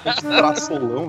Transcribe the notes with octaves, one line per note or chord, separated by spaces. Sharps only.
D4
D4
D#4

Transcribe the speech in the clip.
com esse braçolão,